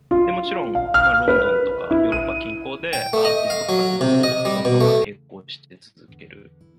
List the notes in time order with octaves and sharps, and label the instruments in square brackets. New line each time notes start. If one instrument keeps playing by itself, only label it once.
[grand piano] F4
F5
F6
B4
E4
D#7
[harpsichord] G5
A3
D#5
F5
F#3
C3
D#5
G3
B2
A3